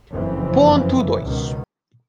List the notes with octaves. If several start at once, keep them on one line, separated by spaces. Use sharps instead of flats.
F#1 F2 E3 C4
C#2 B2 D#3